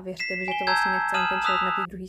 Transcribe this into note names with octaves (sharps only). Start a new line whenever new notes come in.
B6 C7 E7
G#5 G7
A5 A#5 E6 G6 G#6
A5 D#6 F6 D#7 E7 F#7
D#6 E6 F#6 B6 F7